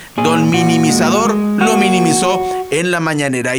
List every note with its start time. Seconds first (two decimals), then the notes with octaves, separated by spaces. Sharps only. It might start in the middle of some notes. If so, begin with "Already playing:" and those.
0.18 A#2 G#4
0.53 A#2 F#4
0.89 G#3
1.25 G#3
1.61 A#3 F#4